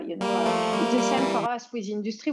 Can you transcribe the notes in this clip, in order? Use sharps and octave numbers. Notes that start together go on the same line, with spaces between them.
G3 A#3
F3 A3
G3 A#3
G3 A#3
E3 G3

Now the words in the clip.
You know, uh, it's the same for us with industry.